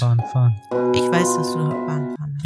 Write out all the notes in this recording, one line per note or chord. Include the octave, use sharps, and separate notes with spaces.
G#5
B2
F4
E5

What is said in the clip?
Bahn fahren. Ich weiß, dass du Bahn fahren hast.